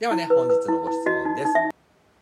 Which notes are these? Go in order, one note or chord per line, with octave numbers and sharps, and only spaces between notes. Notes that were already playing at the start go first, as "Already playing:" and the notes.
E4
B4
B4
E4
E4
F#4 D#5
D#4
D#4
E5